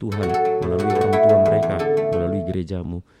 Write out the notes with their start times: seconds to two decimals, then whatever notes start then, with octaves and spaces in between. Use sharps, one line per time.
0.12 A2 A4
0.23 F#4
0.29 F#3 A4
0.45 F#3
0.62 A2
0.79 A2 F#4
0.90 A4
0.95 A2
1.01 F#4
1.13 A3 E4
1.29 A2
1.46 E2
1.63 E2
1.79 D3 A4
1.97 A3
2.13 A3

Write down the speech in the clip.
Tuhan melalui orang tua mereka melalui gerejamu.